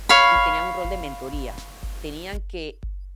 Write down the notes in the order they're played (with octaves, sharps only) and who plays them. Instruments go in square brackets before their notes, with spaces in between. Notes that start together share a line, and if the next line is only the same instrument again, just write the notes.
[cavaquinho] C#5 F5 B5